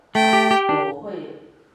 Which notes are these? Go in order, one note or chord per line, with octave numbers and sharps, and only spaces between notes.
A3 G5
G4
G4
D4